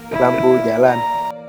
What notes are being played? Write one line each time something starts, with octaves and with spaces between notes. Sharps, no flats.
E4
A#5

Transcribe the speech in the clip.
lampu jalan